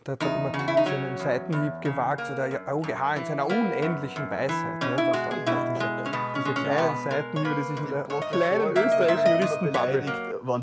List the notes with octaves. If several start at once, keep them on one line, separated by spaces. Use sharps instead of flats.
E2 D#4
C#3
F#4
E4
D#4
F#3 C#4
E2
E2
C#3
A#3
F#2
F#2
E3
A#3 B3
F#2
F#2
E3
B2 C#4
E4
G#3 F#4
G#4
B2 E4
G#3
C#4
B2 B3
C#4
G#3
C#4
B2 B3
G#3 A#4
C#5
A#3 B4
G#2
G#2 C#5
D#5
C#5
F#3
A#3 E5
D#5
G#2 E5
D#5
G#2 D#5
F#3
A#3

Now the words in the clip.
der hat dann immer so einen Seitenhieb gewagt, so der OGH in seiner unendlichen Weisheit. Ja. Das waren immer diese, diese kleinen ja, Seitenhiebe, die sich in der kleinen österreichischen Juristenbubble... Wann